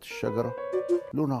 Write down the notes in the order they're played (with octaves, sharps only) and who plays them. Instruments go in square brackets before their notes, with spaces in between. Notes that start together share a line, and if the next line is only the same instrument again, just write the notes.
[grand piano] A#4
B4
C5
C#5
[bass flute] F#4 [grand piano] D5
[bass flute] F4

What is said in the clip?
الشجرة لونها